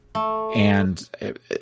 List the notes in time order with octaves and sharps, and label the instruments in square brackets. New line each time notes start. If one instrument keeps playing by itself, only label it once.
[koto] A3